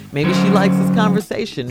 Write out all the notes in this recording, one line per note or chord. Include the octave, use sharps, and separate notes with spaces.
D3 F#3 C#4 A#4 C5